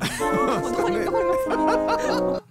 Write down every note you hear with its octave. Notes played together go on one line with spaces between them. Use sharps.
C#4 D4 F4 A4
G#2 D#3 F4
C5
G#3 C4 D#4
B2 F#3 C4 C#4 D#4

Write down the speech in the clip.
もうどこにどこにマスコミが